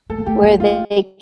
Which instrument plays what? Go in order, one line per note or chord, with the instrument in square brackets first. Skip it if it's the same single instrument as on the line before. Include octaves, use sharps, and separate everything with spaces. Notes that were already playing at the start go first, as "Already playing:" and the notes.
[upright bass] A3 [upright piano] A4
[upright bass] A#3
[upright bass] A3 [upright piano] G4
[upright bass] A#3
[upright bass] A3 [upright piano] F4